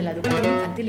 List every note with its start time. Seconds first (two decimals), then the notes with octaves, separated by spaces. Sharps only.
0.24 B3
0.31 E3
0.37 A#3
0.43 F#3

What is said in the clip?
la educación infantil,